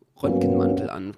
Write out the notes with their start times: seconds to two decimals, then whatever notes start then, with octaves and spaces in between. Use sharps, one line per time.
0.24 G2 F#3 A#3 B3 C#4